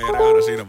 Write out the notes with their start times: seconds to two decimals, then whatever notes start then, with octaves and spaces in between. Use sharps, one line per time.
0.03 C6
0.08 G#4
0.14 F#5
0.19 A4